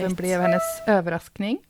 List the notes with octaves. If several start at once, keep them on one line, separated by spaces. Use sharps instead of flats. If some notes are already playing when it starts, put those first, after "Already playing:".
E5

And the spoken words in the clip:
även blev hennes överraskning.